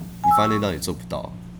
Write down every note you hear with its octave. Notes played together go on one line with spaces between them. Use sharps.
G#5
E6
C#6